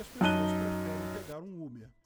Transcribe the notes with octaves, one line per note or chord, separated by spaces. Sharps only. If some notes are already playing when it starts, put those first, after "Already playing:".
F#2 D#4 A5 F#6 D#7 G7